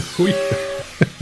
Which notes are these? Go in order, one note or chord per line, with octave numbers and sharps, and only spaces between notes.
G4 C#5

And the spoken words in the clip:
oui.